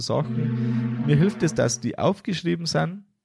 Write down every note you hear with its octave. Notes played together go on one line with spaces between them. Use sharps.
B2 A3 A#3